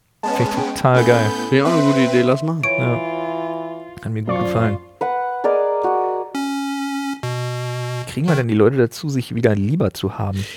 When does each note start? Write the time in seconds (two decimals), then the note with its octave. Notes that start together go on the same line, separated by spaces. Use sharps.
0.23 G#3 B3 C#4 A5
0.57 G5
0.94 A2 B3 C#4 A4 B5 G6
1.65 C4 B4 E5 C6
2.63 E3 F4 C#5 D7
4.28 F#2 F3 F4 D5 C#6
5.01 B4 F#5
5.44 G#4 A#4 D5 D#5
5.84 F#4
6.35 C#4
7.23 B2
8.28 D#3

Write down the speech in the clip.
Finde ich total geil. finde ich auch eine gute Idee, lass machen. Ja. Hat mir gut gefallen. Kriegen wir denn die Leute dazu, sich wieder lieber zu haben?